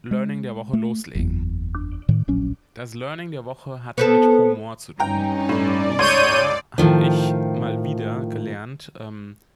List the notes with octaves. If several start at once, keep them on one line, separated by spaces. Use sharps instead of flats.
G#3
A3
F#1 E2
A2 D#3
D1 A#1 F#3 C#4
B3 C4 A4
G2 C#4 D#4 G5 A#5
A2 D5
C#2 C#5 C6 G6 G#6 D#7
A2 D#3 F3